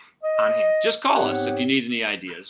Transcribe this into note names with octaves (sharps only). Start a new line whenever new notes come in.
D#5
G#2 B3 C4 G4 C#5 F#5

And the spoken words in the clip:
on hands. just call us if you need any ideas.